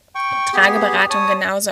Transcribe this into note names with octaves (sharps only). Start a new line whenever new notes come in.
G5 C#6
B3 G4 G#4
C#5 A5 D#6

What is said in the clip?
Trageberatung genauso.